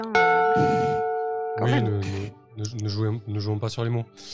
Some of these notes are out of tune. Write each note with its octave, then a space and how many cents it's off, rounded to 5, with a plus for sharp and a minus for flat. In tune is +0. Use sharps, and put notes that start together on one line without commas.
A4 +20 F#5 -25